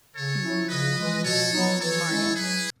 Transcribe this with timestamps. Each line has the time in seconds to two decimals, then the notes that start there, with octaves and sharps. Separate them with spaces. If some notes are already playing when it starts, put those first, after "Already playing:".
0.14 C#3 A4 C#5
0.42 F#3 C#4 E4
0.69 C#3 B4 D#5
0.97 E3 G#3
1.24 B2 A4 C#5
1.52 F#3 B3 D#4
1.80 E3 A4 C#5
2.08 G#3 C#4 E4
2.35 F#3 G#4 B4